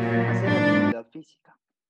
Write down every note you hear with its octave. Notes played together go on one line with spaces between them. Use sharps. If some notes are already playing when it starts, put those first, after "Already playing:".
Already playing: A#2 F#3
G#2 E3 D4